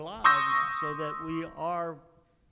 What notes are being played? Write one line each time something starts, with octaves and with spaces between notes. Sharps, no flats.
C6 C#6 D#6 E6 G6 A#6